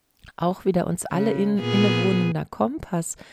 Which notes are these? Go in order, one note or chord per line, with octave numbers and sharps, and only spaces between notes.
C#3
A#2 B3 G#4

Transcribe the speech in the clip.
auch wieder uns alle in, innewohnender Kompass,